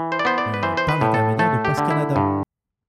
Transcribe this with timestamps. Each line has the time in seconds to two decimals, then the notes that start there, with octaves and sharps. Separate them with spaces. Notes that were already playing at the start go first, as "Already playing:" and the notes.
Already playing: E3
0.12 C5
0.19 D5
0.25 B3 C5
0.38 D5
0.54 B4
0.63 E3 C5
0.77 C5
0.89 B4
1.01 A2
1.14 A4
1.39 A3 A4
1.65 G4
1.78 D3
1.90 E4
2.16 G2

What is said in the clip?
par l'intermédiaire de Post Canada.